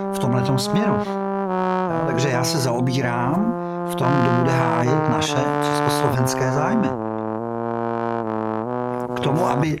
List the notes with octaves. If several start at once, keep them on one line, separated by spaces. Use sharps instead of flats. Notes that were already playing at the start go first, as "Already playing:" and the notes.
Already playing: G3
G#3
G3
F#3
E3
E3
F3
F3
E3
D#3
D3
C3
A2
A#2
A2
B2
B2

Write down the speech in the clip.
v tomhle směru. Jo, takže já se zaobírám v tom, kdo bude hájit naše československé zájmy. Jo, k tomu, aby